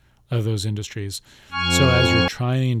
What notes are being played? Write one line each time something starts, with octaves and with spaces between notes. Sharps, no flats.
F2 G#5 C#6 F6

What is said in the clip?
of those industries. So as you're trying